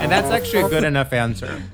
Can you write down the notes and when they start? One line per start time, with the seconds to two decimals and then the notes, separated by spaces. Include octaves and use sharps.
0.01 B2
0.11 C3
0.21 C#3
0.30 D3 B4
0.46 A#4
0.54 F#3
0.61 G3 A#4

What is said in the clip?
And that's actually a good enough answer.